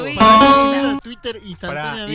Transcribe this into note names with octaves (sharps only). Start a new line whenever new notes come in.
A3
C#4